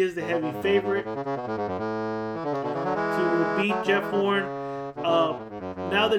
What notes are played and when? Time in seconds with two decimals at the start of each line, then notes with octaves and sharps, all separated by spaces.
0.20 A2
0.30 B2
0.41 B2
0.51 G#2
0.62 F#2
0.72 G#2
0.83 G#2
0.94 A2
1.04 A2
1.15 C#3
1.25 C#3
1.36 B2
1.46 A2
1.57 G#2
1.68 F#2
1.78 A2
2.35 E3
2.44 D3
2.53 C#3
2.63 B2 D3
2.74 C#3 E3
2.84 D3 F#3
2.95 E3 G#3
3.69 F#3 A3
3.85 D3 F#3
4.01 E3 G#3
4.11 D3 F#3
4.22 B2
4.32 C#3
4.96 B2 D3
5.07 B2 D3
5.17 C#3
5.28 B2
5.38 A2
5.49 G#2
5.60 F#2
5.75 F#2